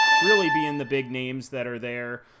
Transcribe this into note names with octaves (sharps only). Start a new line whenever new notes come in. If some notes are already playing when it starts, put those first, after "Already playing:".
Already playing: A5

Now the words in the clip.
really being the big names that are there.